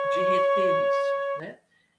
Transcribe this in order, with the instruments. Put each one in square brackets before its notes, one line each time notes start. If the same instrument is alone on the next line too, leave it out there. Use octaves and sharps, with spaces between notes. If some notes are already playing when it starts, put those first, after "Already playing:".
Already playing: [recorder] C#5